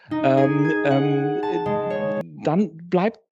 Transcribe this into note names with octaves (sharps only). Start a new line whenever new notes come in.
D#4
G#4
G#6
F#5
A5
G#3
C#5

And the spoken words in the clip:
ähm, ähm, dann bleibt